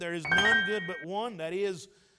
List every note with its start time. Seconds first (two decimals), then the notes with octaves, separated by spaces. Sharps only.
0.25 C#7
0.32 G6
0.38 G7
0.45 A#6
0.52 G6